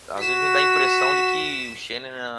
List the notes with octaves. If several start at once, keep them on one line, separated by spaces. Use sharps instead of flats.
F#4 B6 E7